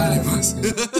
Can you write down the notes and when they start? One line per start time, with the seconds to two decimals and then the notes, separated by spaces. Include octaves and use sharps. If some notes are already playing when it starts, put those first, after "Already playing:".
Already playing: E2 C3 A3 E5
0.24 F#3
0.56 B2